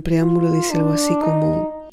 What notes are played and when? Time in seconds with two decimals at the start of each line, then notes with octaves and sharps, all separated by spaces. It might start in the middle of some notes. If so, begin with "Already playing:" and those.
0.21 F4
0.72 D4
1.21 D#4